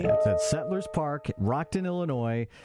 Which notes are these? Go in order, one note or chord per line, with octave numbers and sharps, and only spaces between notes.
A4 D#5